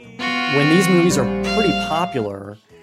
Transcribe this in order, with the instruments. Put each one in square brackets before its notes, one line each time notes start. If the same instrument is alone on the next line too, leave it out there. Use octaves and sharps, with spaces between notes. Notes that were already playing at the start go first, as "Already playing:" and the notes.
[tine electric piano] B3 [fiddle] F4 F#4
[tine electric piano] D#3 C4
A#1 G3 C5
[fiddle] F5